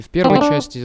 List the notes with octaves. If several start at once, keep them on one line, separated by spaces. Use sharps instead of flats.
C4
G3
C4
D4